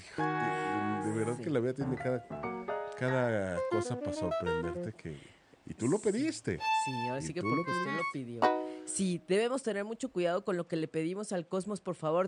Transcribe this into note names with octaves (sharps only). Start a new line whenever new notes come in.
D#3 F#4 G#5 G#6
D#2 D3
F5 B6
D2 E5
F#3 A#3 F#5 D6 C#7
G#4 D5 D#5 F5 A#5 F#6
A5 A#5 F#6 G#6 A#6
C5
F4
B3
D4
D#4
E5
A#4
F4
F3
A5
C#6
C5
C#4
C#6
D#4 F#4 B4